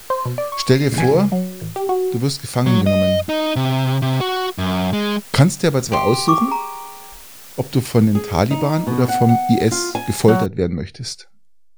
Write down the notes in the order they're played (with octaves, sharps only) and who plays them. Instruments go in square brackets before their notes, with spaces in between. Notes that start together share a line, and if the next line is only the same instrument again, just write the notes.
[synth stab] C5
B2
D5
C#6
C7
G#5
C#2
F#3
A1
G4
F#4
[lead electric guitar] F#3
D#5
D#4
C3
C3
F#4
F#2
G#3
[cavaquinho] G4 C6
[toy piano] C#6 D6
G#4 A#5
[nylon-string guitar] G#4
D#4
B2
F#5
F#5
F4
G#5
F#3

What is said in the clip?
Stell dir vor, du wirst gefangen genommen. Kannst dir aber zwar aussuchen, ob du von den Taliban oder vom IS gefoltert werden möchtest.